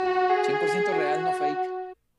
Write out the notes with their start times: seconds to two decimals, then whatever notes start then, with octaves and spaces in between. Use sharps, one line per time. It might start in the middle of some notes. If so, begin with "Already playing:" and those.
Already playing: F#4
0.29 G#4
0.92 F#4